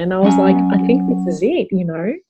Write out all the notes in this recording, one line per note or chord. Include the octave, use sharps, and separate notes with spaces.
F#3 C#4 G#5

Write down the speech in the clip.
And I was like, Yeah. I think this is it, you know?